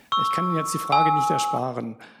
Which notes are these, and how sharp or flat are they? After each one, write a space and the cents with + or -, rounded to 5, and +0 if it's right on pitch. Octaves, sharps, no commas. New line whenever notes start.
C#6 +0 E6 +0
G#5 +0 E6 -30